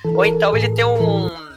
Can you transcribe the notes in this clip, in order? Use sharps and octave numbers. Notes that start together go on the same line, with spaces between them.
E3 A4
A#4
A4
A2 G#4
A#4
E3 A4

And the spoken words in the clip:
Ou então ele tem um,